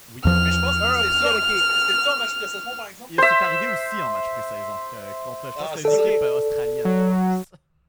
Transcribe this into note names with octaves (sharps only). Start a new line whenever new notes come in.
E2 F3 F6
C5 E5
A4 D5
F#3